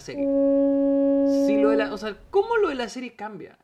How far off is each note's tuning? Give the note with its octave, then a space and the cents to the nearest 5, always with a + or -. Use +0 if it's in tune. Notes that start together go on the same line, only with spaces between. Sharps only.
C#4 +5